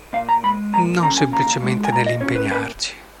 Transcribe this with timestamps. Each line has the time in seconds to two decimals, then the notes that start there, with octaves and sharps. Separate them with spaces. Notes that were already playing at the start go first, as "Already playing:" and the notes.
0.13 A#2 F5
0.29 A#5
0.43 G#3 B5
0.73 A#2 A#5
1.03 C#4 A#5
1.18 G#5
1.32 A#2 A#5
1.62 G#3
1.85 G#5
1.92 A#2 A#5
2.06 D#5
2.21 C#4 C#5
2.35 B4
2.50 A#2 B4